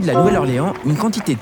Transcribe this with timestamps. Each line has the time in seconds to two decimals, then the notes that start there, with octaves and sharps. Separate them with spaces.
0.14 F#4 C5 F5 C6 E6